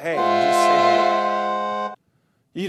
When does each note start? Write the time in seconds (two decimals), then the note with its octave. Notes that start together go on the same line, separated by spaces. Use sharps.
0.16 G#3 F4 C5 E5 F#5